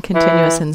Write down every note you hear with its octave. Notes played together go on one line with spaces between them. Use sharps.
E3